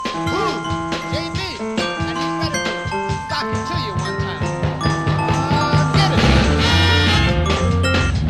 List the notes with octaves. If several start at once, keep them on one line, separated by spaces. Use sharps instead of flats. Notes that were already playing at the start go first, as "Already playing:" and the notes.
Already playing: C6
E3
F6 C7 G7
E3
E3 C6
E3 F6 C7
A#5
A3
F3 D6 G6 D7 F7
E3
E3 C6
F3 G6 C7 G7
G3 A5
C6 E6 A6
A3
C6
G3 F6 A#6
F3 A#5
E3 D6 A6
E3 A5
D6 F6
E3 E6
E3
G6 D7
D3
E3 G6
D3
E3 C7 G7
F3
G3 D6
C4
A#3
C4 F6 A#6 E7 G7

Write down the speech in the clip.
Who? JB. And he's ready to sock it to you one time. Uh, get it.